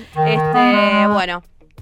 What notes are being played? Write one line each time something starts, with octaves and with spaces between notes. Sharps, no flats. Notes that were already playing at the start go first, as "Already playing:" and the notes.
D#3
D#3
B3
G#3
G#3